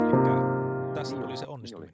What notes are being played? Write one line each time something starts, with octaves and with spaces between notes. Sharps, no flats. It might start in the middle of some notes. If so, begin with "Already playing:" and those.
Already playing: A#3 D#4 F4
C3